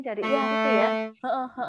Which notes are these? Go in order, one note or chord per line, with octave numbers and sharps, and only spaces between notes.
A3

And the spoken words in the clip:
dari ya, di situ ya.